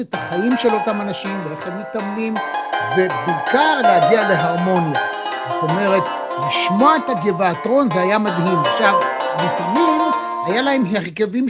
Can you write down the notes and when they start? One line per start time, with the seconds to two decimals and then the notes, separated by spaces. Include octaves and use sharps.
0.13 D#3 G5
0.32 G5
0.51 G3 A#3
0.69 G#5
0.88 C3
1.25 D#3 G3
1.61 C3
1.99 D#3 G3
2.36 D3 G5
2.54 G#5
2.73 G#3 G5
2.91 G5
3.10 D3 G5
3.28 G#5
3.46 G#3 G5
3.61 G#5
3.65 G5
3.83 D3 F5
3.97 F5
4.02 D#5
4.21 G#3 G5
4.34 G5
4.39 F5
4.58 D3 G5
4.76 G#5
4.95 G#3 G5
5.13 G#4
5.26 G#4
5.32 C3 G4
5.50 F4
5.68 G3 A#3 D4
5.87 C4
6.05 C3 D4
6.30 F4
6.42 G3 A#3
6.55 F4
6.79 D3 F4
7.16 G#3
7.54 D3
7.91 G#3
8.27 C3 D4
8.47 F4
8.64 G3 A#3 D5
8.75 D5
8.83 C5
9.01 C3
9.20 D4
9.38 G3 D4
9.42 A#3
9.57 D#4
9.75 D#3 F4
9.88 D#4
9.99 F4
10.12 A#3
10.50 D#3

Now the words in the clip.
את החיים של אותם אנשים ואיך הם מתאמנים, ובעיקר להגיע להרמוניה. זאת אומרת, לשמוע את הגבעתרון זה היה מדהים. עכשיו, לפעמים היה להם הרכבים